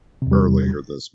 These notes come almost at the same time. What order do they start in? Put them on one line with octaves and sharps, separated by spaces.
C3 E2 G3